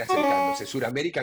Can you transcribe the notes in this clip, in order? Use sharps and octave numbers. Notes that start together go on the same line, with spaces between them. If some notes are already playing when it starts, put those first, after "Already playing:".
F#4
D4
C#4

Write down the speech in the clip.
acercándose. Suramérica